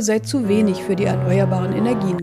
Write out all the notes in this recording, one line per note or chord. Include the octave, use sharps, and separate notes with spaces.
A2
F#2 F#3
E2 E3
F#2 C3 F#3
E3
F#2 F#3
D#2 D#3
C3
C#3